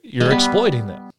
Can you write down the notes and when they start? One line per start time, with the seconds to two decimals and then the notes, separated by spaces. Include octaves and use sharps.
0.20 G#3
0.25 G3
0.31 B3